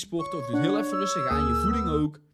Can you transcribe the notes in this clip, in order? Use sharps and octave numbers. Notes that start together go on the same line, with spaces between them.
C#5 C#6
D4 F#5
E6
D2 A#3 G#4 D#6
B3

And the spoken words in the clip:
sporten of doet heel even rustig aan. Je voeding ook.